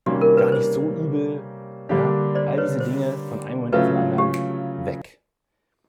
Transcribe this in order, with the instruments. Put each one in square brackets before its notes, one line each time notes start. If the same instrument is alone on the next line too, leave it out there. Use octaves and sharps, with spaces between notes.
[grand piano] C3 D#3 G3 A#3 C#4 [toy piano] F#4
[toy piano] A#4
B4
C5
[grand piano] D3 G3 A#3 D4 G4
[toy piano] C5 D5
B4 C#5
C5
[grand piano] C#3 F#3 A3 C#4 F4 [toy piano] B4
[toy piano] G4